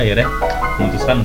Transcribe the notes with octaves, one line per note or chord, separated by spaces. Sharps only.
C#6 D#6 F6 F#6 B6
B4 D5 E5 F#5 G5 A#5
B5 C6 D#6 F#6 C7
G#1 C#3 F3 E5 F#5
G#4 B4 C#5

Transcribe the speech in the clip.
akhirnya memutuskan